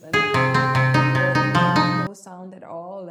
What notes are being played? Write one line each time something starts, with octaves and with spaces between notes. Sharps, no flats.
G#4
C3
C4
C3
D#4
C3
D#4
F3
D#4